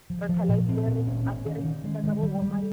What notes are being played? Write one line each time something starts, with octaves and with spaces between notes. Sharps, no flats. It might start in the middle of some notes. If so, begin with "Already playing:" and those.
F3
F3
A#2
C4
A#2
C#4
C#4
D#3
D#3
G#3
D#3
G3
G3